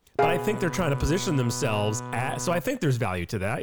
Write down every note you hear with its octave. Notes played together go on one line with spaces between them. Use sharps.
B2 G#4 F5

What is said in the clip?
But I think they're trying to position themselves at. So I think there's value to that.